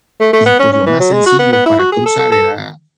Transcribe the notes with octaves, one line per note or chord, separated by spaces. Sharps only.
A3
A3
B3
C#4
C#4
E3
F#3
G#3
F#4
B3
B3
E4
F#4
G#4
A4
A4
A4